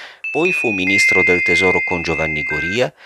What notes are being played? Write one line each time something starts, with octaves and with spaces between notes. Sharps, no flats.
E7
D#7
C7
C7
E7
G6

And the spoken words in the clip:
Poi fu ministro del tesoro con Giovanni Goria